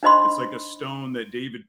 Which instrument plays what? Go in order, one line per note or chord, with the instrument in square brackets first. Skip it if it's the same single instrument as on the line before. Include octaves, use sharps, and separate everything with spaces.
[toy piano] D4 D#4 C5 D#5 B5 C6